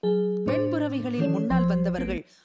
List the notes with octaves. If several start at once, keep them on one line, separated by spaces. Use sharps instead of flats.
F#3 G#4
A2 D4 C5 D6 A6
D#3 E3 C#4 A4 C#5 D5
A#1 F3 C5 C6
A1 A3 B3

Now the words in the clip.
வெண்புறவிகளில் முன்னால் வந்தவர்கள்